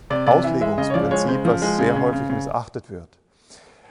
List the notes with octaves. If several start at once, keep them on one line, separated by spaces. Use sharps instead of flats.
C3 D5
C3 D5
E3 E5
G#3 E5
C#3 D#5
C#5
F3 D5
G#3 C#5
C#3 C5
F3
G#3
C#3
C#3
C#3
C#3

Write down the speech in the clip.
Auslegungsprinzip, was sehr häufig missachtet wird.